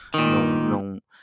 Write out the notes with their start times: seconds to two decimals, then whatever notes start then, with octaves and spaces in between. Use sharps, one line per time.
0.14 A#2 D#3